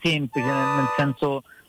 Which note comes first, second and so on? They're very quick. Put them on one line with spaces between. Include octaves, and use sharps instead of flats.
A5 D5 B4 D#6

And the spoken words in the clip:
semplice, nel, nel senso